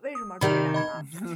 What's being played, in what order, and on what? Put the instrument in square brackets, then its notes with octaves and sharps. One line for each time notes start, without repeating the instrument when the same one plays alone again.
[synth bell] D#6
[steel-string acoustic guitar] C3 D#3 [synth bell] G4 D5 B5
[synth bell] D#5 B5 G#6